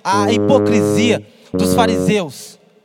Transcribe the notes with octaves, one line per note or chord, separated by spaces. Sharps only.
G#2
F#2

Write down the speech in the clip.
a hipocrisia dos fariseus,